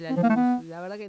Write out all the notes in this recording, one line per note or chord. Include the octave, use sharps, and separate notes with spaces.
C4
F3
A#3
A3
B3